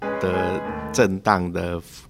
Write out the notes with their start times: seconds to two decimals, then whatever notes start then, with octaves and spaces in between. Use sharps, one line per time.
0.02 G#3 C#4 G#4 B4
0.33 G#3 C#4 G#4 B4
0.65 D#2 D#3 A3